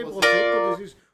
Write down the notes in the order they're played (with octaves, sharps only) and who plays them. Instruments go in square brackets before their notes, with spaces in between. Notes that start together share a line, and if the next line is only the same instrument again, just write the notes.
[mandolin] F4 A#4 D5